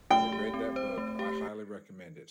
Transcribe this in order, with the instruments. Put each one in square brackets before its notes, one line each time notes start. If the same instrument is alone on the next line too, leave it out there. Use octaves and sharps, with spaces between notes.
[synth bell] A3 [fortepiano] G5
[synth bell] G4
C4
C5
A3
G4